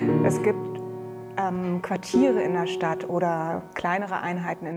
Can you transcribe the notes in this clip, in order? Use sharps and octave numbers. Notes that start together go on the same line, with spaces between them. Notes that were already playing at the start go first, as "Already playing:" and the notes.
Already playing: A#2 D3 F#3
D#3
F#3
F#3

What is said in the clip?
Es gibt ähm, Quartiere in der Stadt oder kleinere Einheiten in